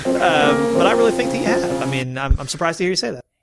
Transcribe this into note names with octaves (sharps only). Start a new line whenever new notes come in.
F3 C4
C#3
A#3
C#3
F3 C4
F3
C#3
F3
C#3